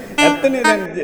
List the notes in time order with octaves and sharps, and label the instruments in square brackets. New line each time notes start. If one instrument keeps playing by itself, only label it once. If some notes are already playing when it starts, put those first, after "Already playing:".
[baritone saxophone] D4
D#4